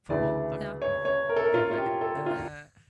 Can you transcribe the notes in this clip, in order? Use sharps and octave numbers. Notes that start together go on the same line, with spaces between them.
D2 C#3 E3 A3 D5
C#5
C#5
A#4
A4
A#4
F4
F4
G4
A4
F4